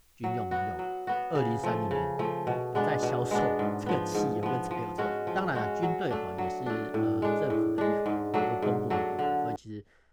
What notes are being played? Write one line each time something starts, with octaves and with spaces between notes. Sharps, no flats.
F#3
B3 F#4
F#3
B3 F#4
C#3
F3 A3
C#3
F3 A3
B2
G#3 B3 D4
B2
G#3 B3 D4
G#2
F3 B3
G#2
F3 B3
F3
G#3 C#4 F#4
F3
G#3 C#4 F#4
F#3
A3 D4
F#3
A3 D4
A2
G#3 D4
A2
G#3 D4
G#2
F#3 A3 D4
G#2
F#3 A3 D4
D3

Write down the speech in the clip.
军用、民用，二零三零年不再销售 这个汽油跟柴油车。当然了，军队哈也是呃政府的一环哈，就公部门的一环。所以其实